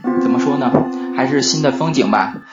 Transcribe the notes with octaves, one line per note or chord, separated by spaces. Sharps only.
B3 C4 F4